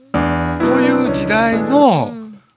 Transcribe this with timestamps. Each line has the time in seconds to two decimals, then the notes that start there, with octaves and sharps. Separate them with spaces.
0.14 E2 D4
0.60 B2 F#3 B3 E4
0.83 D4
1.05 C#2 C#4
1.52 B2 E3 G#3 D4 A4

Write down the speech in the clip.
という時代の、うん。